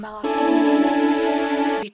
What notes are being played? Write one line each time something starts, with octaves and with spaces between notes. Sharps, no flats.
C#4 D4 E4 A4 G#5 A5